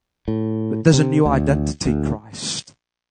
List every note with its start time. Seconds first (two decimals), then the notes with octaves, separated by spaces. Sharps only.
0.28 A2
0.94 C3
1.26 D2
1.86 D2